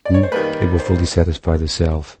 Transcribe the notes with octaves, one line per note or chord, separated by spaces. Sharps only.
D5
C#5
C5
D#3 G3 A#3 B4
C5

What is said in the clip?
Hmm? It will fully satisfy the self.